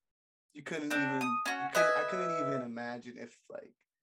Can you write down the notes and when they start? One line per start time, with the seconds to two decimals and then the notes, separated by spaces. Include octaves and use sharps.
0.90 C4 D4
1.21 D#6
1.46 C#4 F#4
1.75 B4 D#5 E5 G#5